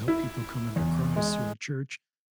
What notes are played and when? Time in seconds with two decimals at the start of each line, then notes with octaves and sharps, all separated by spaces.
0.08 E4
0.76 E2
1.16 G#3